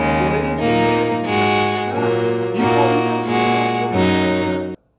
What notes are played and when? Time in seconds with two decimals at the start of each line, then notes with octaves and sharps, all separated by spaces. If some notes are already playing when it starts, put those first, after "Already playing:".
Already playing: D#2 C#3 G#3
0.57 A#2 A#3 D#4
1.24 G#2 G#3 F#4
1.91 A#2 F#3 A#3
2.57 A#2 A#3 D#4 F#4
3.24 A#2 G#3 F#4
3.91 F#2 F#3 D#4